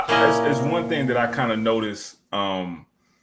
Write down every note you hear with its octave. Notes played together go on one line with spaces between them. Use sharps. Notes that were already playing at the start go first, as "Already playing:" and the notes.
A#2 A#3 C#4 E4 A#4 D#5